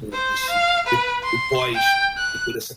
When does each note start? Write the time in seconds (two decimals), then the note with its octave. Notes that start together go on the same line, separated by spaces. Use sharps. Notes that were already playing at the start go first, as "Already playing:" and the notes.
0.13 C5
0.50 F5
0.87 B4
1.23 C6
1.74 G5
2.18 F#6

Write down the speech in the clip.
né, nesse, o pós, depois dessa